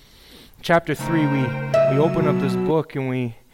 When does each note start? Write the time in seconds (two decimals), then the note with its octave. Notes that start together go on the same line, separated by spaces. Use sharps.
0.99 C#3 A3 D#4 A#4 C5 G5
1.74 F#3 D#5 E5 E6
2.14 B2